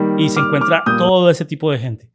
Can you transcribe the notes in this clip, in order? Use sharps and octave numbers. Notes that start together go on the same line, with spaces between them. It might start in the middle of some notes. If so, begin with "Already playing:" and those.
Already playing: D#3 G3 A#3
D6 F6
D6 F6
A#2 G3 A#3 D#6 G6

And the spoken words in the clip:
y se encuentra todo ese tipo de gente.